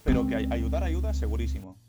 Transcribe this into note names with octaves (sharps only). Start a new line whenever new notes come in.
C#2 C4